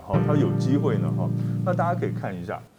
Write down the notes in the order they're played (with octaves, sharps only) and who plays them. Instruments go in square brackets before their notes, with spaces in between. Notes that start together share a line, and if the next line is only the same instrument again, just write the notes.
[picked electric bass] A#2 D3 F3 G3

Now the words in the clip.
哈，它有机会呢？哈，那大家可以看一下，